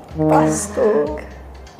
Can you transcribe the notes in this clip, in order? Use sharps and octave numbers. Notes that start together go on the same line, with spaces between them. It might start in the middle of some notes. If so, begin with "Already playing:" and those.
D#3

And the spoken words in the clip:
Pastor.